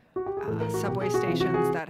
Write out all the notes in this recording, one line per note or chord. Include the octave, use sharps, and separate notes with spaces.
F#4
G4
G#4
A2 E3 A4
A#4
F#4
B2 G4
G#4
F#4
C3 E3 F4
F#4
G#4